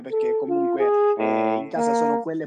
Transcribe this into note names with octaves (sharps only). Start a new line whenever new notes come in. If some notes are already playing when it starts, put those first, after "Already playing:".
A4
F4
G#4
A2
A#3